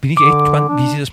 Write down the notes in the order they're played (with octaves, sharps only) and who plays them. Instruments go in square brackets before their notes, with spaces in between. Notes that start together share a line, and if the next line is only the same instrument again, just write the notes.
[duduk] D3 [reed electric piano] D6
[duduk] D4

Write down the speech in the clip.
bin ich echt gespannt, wie sie das